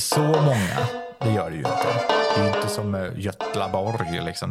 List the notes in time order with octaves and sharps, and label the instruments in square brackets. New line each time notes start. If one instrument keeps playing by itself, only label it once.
[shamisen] F3
[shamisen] F#3 [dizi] D5
[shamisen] B3 [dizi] F5
[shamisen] C#4 [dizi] F#5
[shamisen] C#4 [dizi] F#5
[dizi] F5
[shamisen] C#4
[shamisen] B3 [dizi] D5
[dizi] F5
[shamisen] A3 [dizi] D5
[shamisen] A3
G#3
[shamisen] A3 [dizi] F5
[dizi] F#5
G#5
F5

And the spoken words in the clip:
så många. Det gör det ju inte. Det är ju inte som eh, Götlaborg, liksom,